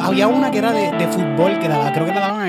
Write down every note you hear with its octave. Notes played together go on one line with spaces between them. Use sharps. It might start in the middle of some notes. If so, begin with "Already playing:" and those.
Already playing: C3 E3 A3
C4
D4
C4
D4
D3 A3 E4
E4
D4
E4
A4
G4
E4
G4